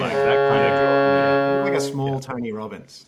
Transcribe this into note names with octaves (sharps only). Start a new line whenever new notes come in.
C#3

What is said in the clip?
like that kind of. Yeah. Yeah. You look like a small Tony Robbins.